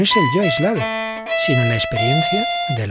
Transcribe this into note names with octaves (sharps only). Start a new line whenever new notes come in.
B5
E5
A3
E5
F5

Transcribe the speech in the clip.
es el yo aislado, sino la experiencia del